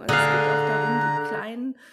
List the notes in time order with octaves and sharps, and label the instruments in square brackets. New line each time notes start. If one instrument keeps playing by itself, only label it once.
[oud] D3 [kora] G#4 F5 [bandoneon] A#5 [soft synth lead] F#6